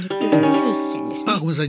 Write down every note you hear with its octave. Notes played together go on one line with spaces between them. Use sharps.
G3
D#4
D#3
C#4
G3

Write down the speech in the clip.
日本郵船です、ね、あごめんなさい。